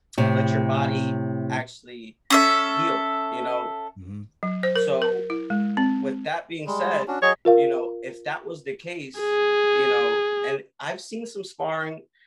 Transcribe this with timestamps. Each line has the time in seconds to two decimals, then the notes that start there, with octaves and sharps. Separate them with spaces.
0.18 A2 C3
2.30 C#4 A4 E5
4.43 F#3
4.63 C5
4.76 A#4
5.02 A#4
5.30 E4
5.50 G#3
5.77 C4
6.67 G3 G#3
7.08 C#4 D4 F#4
7.22 F#3 G#4 C#5 D#5
7.45 F4 A#4 F5
9.20 G#4